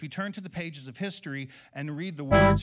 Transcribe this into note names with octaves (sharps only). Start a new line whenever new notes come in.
G1 D#3 G3 G#3 E4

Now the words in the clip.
we turn to the pages of history and read the words